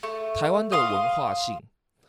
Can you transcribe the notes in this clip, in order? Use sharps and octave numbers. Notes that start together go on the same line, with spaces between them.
A3
F5 C6 D#6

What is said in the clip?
台湾的文化性，